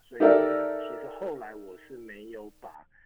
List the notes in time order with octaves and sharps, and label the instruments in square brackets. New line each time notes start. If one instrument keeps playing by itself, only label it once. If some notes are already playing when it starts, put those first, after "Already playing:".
[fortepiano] D#4 G4 A4 A#4 D5 E5